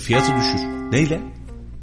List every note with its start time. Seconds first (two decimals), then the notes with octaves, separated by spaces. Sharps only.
0.13 C4 G4 E5 F5 G#5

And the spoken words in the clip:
fiyatı düşür. Neyle?